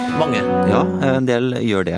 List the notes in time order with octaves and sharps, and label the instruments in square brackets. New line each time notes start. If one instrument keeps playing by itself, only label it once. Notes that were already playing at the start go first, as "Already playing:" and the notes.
Already playing: [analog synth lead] B3
[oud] E2 E3
F#2 F#3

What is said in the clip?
Mange. Ja, en del gjør det.